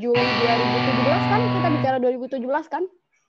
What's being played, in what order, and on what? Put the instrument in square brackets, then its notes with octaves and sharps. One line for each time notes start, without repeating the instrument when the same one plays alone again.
[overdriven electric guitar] B2 G4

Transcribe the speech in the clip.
Juli 2017 kan kita bicara 2017 kan?